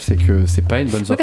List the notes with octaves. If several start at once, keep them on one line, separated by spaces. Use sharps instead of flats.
F2